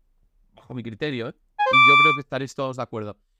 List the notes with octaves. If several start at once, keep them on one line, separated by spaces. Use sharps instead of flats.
G#5
C5
D6